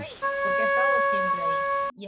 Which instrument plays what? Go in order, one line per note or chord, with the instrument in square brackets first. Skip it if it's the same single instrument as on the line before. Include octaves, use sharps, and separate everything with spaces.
[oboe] C#5
C#5